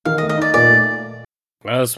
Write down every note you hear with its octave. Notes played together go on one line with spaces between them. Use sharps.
D#3 F5
D#5
A3
D#5
D#4 D5
A#2 D5
A3